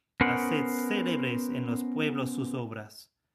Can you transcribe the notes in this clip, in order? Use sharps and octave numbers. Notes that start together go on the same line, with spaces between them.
B3 C#4 A#4 C5 F#5